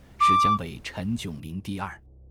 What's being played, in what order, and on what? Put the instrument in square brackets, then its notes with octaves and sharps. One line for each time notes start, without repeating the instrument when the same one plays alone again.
[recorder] D6